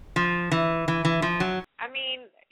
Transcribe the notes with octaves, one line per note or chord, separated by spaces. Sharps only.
F3
E3
E3
E3
F3
F#3